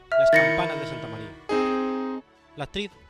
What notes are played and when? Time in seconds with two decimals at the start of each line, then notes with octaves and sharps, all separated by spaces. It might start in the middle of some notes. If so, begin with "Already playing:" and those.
0.12 E5 F6
0.33 D#3 E4 A6 A#6 C#7
1.49 C4 D#4 G#4